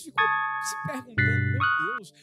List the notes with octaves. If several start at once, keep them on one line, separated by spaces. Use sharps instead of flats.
A5 C#6 D#6 G#6 A6
G2 B2 F#6 A6 B6 C7
C#6 D#6 F6 F#6